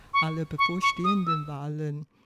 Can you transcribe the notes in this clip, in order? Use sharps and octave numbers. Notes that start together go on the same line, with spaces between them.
C#6
C#6
C#6
D#6
E6